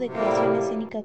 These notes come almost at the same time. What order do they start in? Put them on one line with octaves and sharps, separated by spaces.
C3 A2 A#3 G3